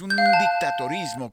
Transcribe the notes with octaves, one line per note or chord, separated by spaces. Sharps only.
G6
F5
F#6
A5